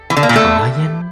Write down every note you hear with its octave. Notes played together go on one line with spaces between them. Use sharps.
E3
D3
A#3
A#2
A3